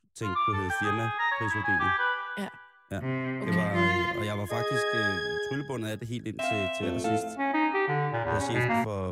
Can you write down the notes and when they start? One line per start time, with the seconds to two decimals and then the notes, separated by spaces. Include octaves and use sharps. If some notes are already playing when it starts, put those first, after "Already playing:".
0.23 F4
0.35 D6
0.53 A4
0.70 G5
0.84 G#4
1.19 A#5
1.31 C#5
1.50 E4
1.63 G#5
1.79 G4
1.99 B4
3.02 C3
3.43 F3
3.76 F4
4.50 G#4 D#5 G#6
6.39 C4 E5 F5
6.82 F2 A3
7.04 A2 A4 F5
7.37 C#4
7.54 D#4
7.74 G4
7.88 D3
8.12 A#2
8.25 E2
8.40 C#4
8.53 B2
8.69 A#3